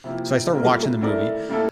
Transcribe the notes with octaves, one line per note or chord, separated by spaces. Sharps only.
C3 F3 A#3 E4 G4
A2 G3 A#3 F4 A#4
A3 E4 A#4 D5
A2 G3 A#3 E4 A4